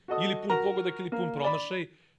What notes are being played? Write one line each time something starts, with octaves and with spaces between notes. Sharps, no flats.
F#4 A4 D#5 D#6
F#4 A#4 A#5
A#3
D5 B5